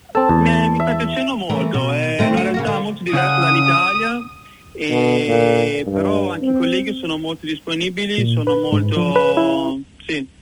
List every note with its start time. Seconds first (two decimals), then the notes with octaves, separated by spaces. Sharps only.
0.15 C4 A4 A5
0.29 E2
0.80 E5
1.50 E3 A3 A#4
1.74 B2
2.19 D3 A3 C4
2.37 D3 F#4
2.54 C#3 A#3 F#4
2.67 D3
3.13 C#3 C#4 F#5 D#6
4.90 B2
5.28 A#2
5.86 G2
6.42 C4
8.18 A#2
8.47 B4
8.72 G#2
8.97 F3
9.16 B4
9.37 E4